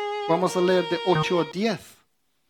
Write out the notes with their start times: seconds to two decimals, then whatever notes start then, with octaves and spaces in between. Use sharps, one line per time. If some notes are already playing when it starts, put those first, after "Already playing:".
Already playing: G#4
0.43 A#4
1.15 D#3